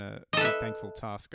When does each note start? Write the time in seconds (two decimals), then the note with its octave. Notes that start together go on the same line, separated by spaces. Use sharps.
0.33 D#5
0.37 A4
0.41 B4
0.45 E5